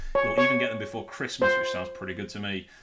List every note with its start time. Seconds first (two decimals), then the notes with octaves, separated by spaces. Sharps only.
0.15 C#5
0.38 C#5
1.42 C5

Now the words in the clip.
you'll even get them before Christmas, which sounds pretty good to me.